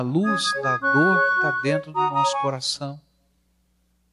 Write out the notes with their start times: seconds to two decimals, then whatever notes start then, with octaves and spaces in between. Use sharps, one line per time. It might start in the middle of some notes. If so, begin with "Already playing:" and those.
0.24 C#4 D#6 G#6
0.44 D#6 G#6
0.53 G#4 C#5
0.62 D#6 G#6
0.81 C#4 C#6 F#6
1.10 G#4 C#5
1.37 F#4
1.66 C#5
1.94 F#4 A#5 D#6
2.13 A#5 D#6
2.22 C#5
2.32 G#5 C#6